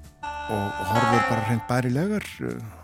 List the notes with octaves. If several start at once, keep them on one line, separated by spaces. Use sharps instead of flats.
D4
C#4
C4
D4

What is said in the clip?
og horfur bara hreint bærilegar